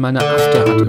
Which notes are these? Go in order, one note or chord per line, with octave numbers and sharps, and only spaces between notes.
D3
D3
G2
E4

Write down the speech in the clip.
mal eine Afte hat mhm.